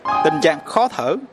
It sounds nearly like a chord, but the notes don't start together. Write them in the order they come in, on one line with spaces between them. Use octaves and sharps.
C6 G#5 D#6 G5